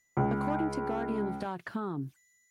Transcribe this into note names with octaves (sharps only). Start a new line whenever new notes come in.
C#2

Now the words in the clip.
According to Guardian.com,